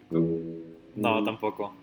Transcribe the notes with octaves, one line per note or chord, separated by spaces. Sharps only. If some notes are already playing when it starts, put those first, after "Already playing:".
E2
G#2